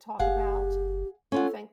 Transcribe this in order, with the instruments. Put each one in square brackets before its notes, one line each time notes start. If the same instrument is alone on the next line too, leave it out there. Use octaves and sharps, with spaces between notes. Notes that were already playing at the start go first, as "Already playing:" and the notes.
[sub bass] F#1 [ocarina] G4 [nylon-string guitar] G#4 F5 F#5
[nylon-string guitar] C#4 F4 F#5 [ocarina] A4